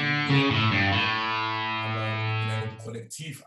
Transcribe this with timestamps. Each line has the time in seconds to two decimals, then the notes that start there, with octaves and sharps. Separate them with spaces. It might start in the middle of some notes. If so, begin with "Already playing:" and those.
Already playing: D3
0.30 C#3
0.50 A2
0.71 G2
0.92 A2